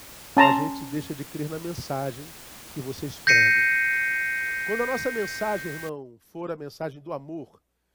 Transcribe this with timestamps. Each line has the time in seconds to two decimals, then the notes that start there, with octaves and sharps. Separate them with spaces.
0.37 C#4 A5 A#5 C6
3.27 G6 A#6 C7 C#7 D#7